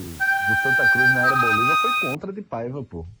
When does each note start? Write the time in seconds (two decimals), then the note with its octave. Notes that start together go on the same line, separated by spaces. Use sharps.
0.21 G5
1.26 D#6